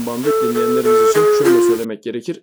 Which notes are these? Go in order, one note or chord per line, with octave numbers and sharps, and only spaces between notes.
A4
A4
A4
G#4
F4